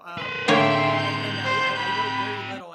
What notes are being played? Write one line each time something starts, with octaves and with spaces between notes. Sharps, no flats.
B4 C5
D3 A#3 C4 G#4 C#5 E5 G5 C6
G6
C5
B5